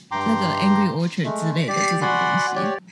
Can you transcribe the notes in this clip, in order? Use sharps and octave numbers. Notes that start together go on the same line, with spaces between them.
G2 G5 A#5 C6 D6
G#3 A3
G4 D5
F#4 D5 F#5 G#5 B5 C6
G4 C#5 D5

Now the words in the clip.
那个 Angry Orchard 之类的这种东西